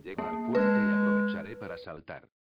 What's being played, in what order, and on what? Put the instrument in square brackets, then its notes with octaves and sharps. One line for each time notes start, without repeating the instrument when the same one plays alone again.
[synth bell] A#3
[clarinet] G#3 [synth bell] B4